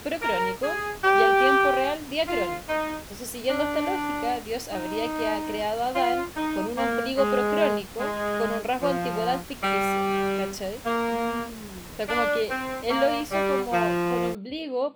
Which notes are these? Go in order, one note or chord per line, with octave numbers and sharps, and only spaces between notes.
A#4
G#4
G4
F4
D#4
D4
D#4
F4
D#4
A#3
G#3
G#3
F3
G3
A#3
D4
C4
A#3
G3
F3